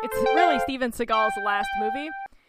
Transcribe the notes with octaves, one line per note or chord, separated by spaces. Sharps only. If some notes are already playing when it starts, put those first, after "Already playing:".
Already playing: A4
C5
G5
F5
G5
G5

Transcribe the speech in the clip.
It's really Steven Seagal's last movie